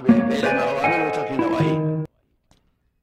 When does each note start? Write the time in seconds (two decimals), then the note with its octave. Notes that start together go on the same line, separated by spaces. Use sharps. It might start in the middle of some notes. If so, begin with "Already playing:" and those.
0.09 A#3 C#5
0.43 B4 C5 D5 E5 G#5
0.84 A4 C5 C#5 D#5 F#5 G#5
1.39 E4
1.60 D#3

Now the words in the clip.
بفعل ما اوامره وترك نواهيه.